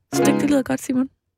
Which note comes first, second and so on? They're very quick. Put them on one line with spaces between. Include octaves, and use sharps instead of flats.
C#3 F4 B3 G#3 D#4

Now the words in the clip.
Stykke, det lyder godt, Simon.